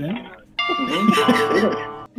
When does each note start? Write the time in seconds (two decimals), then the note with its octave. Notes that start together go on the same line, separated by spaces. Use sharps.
0.59 F5 D6
1.17 A2 D3 A4 F#7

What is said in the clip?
Buyurun.